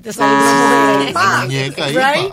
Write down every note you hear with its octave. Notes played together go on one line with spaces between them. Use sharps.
C#3